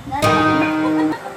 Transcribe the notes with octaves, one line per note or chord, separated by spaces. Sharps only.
D#3 D#4